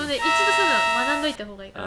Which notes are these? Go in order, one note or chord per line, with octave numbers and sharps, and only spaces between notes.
E5 A#5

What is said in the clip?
でもね一度そういうの学んどいた方がいいから。